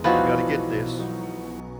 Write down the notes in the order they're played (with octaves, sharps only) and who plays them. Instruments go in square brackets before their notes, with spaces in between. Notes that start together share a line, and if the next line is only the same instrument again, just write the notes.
[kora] E3 F3 F#4 [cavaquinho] B4 D5 F5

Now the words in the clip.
You got to get this.